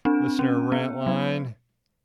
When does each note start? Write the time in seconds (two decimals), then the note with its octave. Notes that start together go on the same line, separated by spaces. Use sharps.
0.05 C4 D4
0.39 C#4
0.72 B3
1.06 F#3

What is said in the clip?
listener rant line.